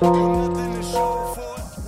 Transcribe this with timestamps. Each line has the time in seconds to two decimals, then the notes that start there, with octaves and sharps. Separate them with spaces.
0.01 F3 B4 F5 A#5
0.93 B4 F5 A#5